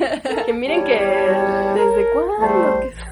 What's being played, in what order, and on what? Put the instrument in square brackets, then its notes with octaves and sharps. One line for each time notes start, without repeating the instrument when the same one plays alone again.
[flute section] A4 A#4 A5
[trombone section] E2 G3 [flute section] C#5 A5
[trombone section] A#4
[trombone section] E2 G3 A3 [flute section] C5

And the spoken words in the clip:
Que miren que desde cuándo que